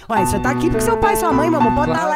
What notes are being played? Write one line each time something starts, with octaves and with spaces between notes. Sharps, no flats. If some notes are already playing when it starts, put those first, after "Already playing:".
B2 A5
B2
A3
A3 A5
B2 B5
B2 A5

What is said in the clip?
Uai, você tá aqui porque seu pai e sua mãe, meu amor. Pode estar Claro.